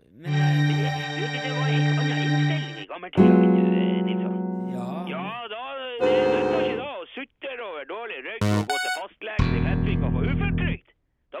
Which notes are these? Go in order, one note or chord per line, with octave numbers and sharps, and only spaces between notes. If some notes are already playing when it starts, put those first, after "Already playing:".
D3 G5 A#6
F#3 G#3 B3 F4
D2 G#2 B3 C5
G#2
F#5
E1 F#2